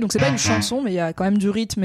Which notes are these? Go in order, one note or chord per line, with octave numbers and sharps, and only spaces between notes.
C#3
G#2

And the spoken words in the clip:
Donc, c'est pas une chanson, mais il y a quand même du rythme.